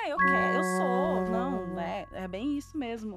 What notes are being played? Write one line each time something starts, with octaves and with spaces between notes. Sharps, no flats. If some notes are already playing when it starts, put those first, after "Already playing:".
F#3 C#6 G#6 B6